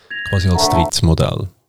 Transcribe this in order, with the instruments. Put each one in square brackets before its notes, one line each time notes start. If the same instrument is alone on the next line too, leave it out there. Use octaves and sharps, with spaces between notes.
[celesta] G#6 A#6 F7
[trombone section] D2 A3 [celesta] E5 F#5 A#5